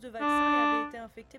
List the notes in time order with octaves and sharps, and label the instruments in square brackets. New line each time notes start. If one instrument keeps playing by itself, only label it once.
[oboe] D4